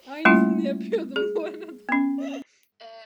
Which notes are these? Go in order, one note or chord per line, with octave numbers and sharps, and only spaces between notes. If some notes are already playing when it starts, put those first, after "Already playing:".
G3 A3 A#3 C#4 E4 F4
G#4
B3 C#4